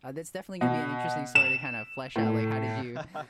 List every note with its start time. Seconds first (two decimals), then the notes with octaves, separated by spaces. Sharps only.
0.61 B2
1.35 E7
2.16 A2